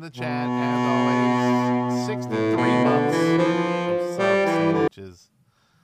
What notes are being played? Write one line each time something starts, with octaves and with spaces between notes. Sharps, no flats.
B2
A2
B2
D3
E3
F3
G3
E3
D3